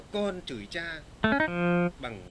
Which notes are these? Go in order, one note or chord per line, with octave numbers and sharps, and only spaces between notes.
A3
C#4
D#4
F3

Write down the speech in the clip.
con chửi cha bằng